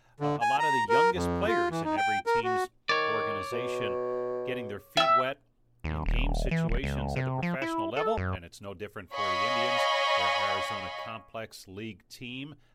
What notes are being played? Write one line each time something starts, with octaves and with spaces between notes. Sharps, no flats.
D3
G#5
A#5
A#4
F2
F4
E3
D#4
G5
A#4
F#4
D#3 C#5 D5
B2
E5 E6
D#2
D#1
E3
D1
C#2
C3
F3
E4
A4
F#2
C#5 D#5 F5 G#5 B5 C#6